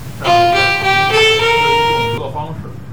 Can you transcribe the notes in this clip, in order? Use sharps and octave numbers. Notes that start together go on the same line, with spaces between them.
F4
G4
G4
A4
A#4